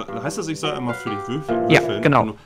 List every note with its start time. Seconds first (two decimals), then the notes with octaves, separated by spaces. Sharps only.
0.08 G2
0.64 F#3
0.89 B4 F5
1.07 G4
1.48 A#2 E3 F3
1.83 E3